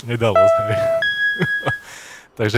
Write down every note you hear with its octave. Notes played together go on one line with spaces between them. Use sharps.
E5
G#6